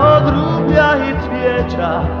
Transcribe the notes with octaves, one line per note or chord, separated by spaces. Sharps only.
A#2
C3
C#3
E3
C#3
E3
E3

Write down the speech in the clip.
od rublja i cvijeća